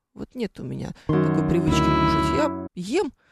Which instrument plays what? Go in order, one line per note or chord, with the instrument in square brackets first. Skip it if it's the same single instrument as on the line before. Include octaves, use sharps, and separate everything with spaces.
[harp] F#2 C6 [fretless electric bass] D#3
[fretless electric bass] D2 D#3 [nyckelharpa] E4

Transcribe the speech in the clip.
Вот нет у меня такой привычки кушать. Я ем,